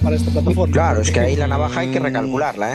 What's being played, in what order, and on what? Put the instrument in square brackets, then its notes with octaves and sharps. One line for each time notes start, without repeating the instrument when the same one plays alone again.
[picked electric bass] F2 A#3 B3